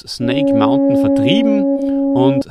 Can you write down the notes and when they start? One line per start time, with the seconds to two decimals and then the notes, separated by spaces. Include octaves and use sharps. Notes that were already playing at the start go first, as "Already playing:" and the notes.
0.22 C#4
1.79 C#4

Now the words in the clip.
Snake Mountain vertrieben und